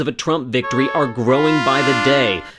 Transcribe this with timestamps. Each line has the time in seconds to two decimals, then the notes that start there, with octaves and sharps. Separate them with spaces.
0.64 A4 C#5
1.28 F4 B5
1.74 D4